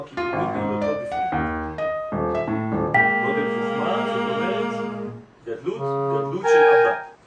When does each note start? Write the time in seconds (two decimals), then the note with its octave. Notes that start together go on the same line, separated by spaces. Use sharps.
0.17 F4
0.33 G#1
0.55 G#2
0.82 D5
1.12 F#5
1.32 D#2
1.78 D#5
2.12 D#1
2.35 E5
2.48 A2
2.72 D#1
2.94 A#2 G#3 A#3 G5 B6
5.76 C#3
6.44 A#4 G5 G#5